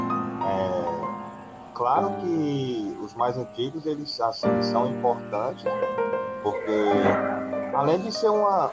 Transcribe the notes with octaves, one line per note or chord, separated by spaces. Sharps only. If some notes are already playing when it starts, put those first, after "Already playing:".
Already playing: A#2 F3 C4 C6
D#6
A#5
A#5
C6
G#2 G3 D4 G5
D#5
A#2 G3 A#3 D4 D5
C5
C5
A#4
C5
G#2 G3 C4 D5
D#5
D5
D#5
D5
C5
D#5
D5